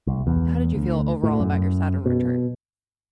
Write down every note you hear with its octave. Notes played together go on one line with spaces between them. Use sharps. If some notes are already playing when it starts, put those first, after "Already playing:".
C2
E2
D2
A2
F#2
B2